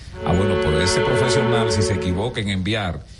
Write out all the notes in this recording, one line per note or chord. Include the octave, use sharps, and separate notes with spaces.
F#3 A3